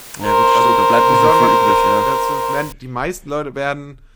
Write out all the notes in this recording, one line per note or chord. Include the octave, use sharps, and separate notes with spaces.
A#4 C5